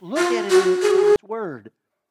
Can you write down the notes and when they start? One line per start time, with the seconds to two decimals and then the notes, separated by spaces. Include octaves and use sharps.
0.17 F4
0.50 F#4
0.82 G#4
0.91 F#4
0.99 G#4